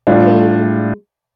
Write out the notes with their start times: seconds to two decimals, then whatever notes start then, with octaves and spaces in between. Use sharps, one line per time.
0.07 A2 G3 D4 F4